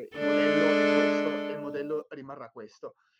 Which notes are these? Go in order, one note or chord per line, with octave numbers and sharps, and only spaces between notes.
G#3 D4 A4